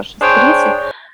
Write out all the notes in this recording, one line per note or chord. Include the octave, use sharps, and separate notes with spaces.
D4 G#4 C5 C#5 G5